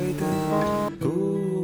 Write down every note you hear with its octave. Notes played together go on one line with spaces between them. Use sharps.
D#3
G#3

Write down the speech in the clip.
的孤